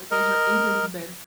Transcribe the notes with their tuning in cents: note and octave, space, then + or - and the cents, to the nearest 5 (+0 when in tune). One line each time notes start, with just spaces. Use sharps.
A#4 +0 D#5 +0